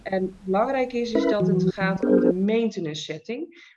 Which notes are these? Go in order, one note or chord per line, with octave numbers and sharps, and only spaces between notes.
C#4 E4 A#4 B4 E5 B5
E3 F#3 F#4
F3
B3 D4 G#4 A#4 C5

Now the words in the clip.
En belangrijk is, is dat het gaat om de maintenance setting.